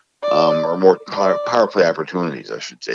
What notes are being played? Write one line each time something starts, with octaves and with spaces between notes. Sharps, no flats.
D5
D5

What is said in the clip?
Um, or more power, power play opportunities, I should say.